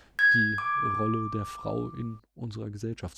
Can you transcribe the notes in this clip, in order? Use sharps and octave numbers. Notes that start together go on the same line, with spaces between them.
G#6
D6